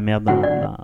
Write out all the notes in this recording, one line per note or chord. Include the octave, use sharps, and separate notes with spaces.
F#2 D3 F#3 C4 F#4 F#5
D5